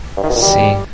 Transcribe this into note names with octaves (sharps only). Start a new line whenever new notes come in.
G2
D#3
B2
A#2
G3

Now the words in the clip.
Sí,